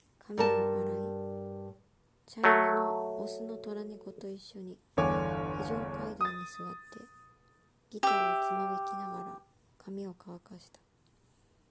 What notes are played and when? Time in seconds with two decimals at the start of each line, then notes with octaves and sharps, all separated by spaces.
0.38 G2 A#4 A5
2.44 F#3 A3
4.97 G1 E2 D3 C#5 G#5 D6
6.21 D#6 A6
8.03 G4 E5